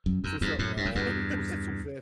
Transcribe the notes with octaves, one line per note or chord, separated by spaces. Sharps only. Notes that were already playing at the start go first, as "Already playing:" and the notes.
F#2
F#2
E2 G2
F#2 A2
G2
F#2
E2 G2